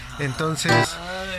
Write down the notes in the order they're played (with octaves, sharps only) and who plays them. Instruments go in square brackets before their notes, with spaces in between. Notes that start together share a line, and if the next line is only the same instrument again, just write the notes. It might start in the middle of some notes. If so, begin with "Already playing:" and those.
[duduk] A#2 [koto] E4 G4